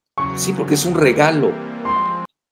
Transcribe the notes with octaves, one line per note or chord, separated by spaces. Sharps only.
E2 C#3 F#3 C#6
C3 E3 G3 A#3
F3 G#3 C4 C6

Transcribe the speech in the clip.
sí, porque es un regalo